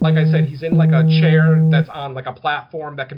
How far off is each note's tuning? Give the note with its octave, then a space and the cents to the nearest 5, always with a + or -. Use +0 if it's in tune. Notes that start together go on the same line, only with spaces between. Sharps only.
D#3 +25
D#3 +40